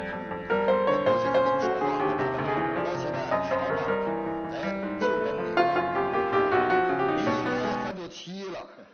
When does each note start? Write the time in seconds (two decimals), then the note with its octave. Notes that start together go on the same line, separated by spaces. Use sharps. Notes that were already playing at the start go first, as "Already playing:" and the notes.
Already playing: F2 G3
0.12 F2
0.31 F2
0.50 G3 A#4
0.68 G3 C5
0.87 D3 C#5
1.06 A#2 C5
1.25 C#4
1.34 C5
1.44 C#4
1.62 A3 F#4
1.81 D3 G#4
2.00 D#2 G4
2.18 C3 G4
2.38 D2
2.48 G#4
2.57 E3
2.76 F3 D5
2.94 C3
3.04 D5
3.13 C3
3.31 F#2 D#5
3.51 F#2 C5
3.70 G1 A#4
3.88 G3 A#4
4.07 E3
4.26 E3
4.44 E3
4.63 G3
4.83 G#2
5.01 A3 B4
5.21 A3
5.38 F3
5.57 F#1 F4
5.76 F#2 F4
5.95 F#2 G4
6.13 A#3 G4
6.32 B1 G4
6.52 B1 F#4
6.70 F3 F#4
6.89 C#3
6.99 G4
7.08 D#4
7.27 B2 C#5
7.46 B3
7.64 G#3